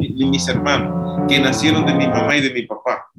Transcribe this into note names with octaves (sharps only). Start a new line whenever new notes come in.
F2
D3 F#3
F2
D3 F#3
A2
F3 G#3 B3 D#4
A2